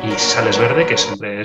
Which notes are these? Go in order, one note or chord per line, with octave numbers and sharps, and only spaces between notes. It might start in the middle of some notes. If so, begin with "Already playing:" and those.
Already playing: A#2 F#3 D4 F#4
A#4
A#4
B4
B4
A#4